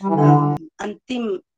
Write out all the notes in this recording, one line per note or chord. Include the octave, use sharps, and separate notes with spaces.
G3
E3
D3